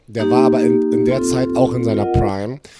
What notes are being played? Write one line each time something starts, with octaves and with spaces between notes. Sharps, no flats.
A#3 D#4 G4
C4 F4 A4
F4 A#4 D#5 F#5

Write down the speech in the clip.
Der war aber in, in der Zeit auch in seiner Prime.